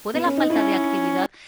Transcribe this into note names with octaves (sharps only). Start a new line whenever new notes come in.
B3
C#4
D#4
C#4 E4